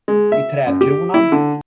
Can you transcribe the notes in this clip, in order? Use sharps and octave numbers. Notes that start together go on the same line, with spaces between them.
G#3
E5
F#2
G4
E4
D3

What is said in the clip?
i trädkronan